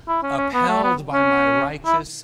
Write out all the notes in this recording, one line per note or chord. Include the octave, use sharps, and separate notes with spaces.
E4
C#4
C#4
B3
A3
B3
C#4
E4